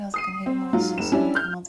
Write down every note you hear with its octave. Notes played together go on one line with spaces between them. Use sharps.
D#6 C7 D#7
C4
G#2 F#3 F4
F1 E7
G3 C#4 D4 E4
F6 G6